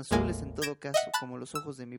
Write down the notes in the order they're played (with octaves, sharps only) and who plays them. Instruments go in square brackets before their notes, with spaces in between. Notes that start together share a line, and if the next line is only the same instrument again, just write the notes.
[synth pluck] G#1 D#2 A2 G#3 A#3 G#5
G6 G#6 A#6 D7 E7
D#5 E5 F#5
A5 B5 F#6 A6
E6